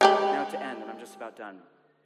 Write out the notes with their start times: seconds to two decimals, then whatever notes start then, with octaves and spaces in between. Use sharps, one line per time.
0.01 G#3 G4 B5